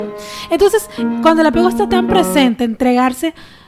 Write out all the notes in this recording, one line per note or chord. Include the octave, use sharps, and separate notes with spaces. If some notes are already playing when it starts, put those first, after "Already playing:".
Already playing: G#3
A#3
A#3
A#3
F#3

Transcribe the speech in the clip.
Entonces, cuando el apego está tan presente, entregarse